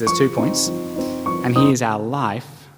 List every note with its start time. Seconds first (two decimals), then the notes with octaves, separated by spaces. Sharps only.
0.07 F3 C#6
0.37 C4 D#4
0.66 F3
0.96 C4 D#4
1.26 F3 C#6
1.56 C4 D#4 D#6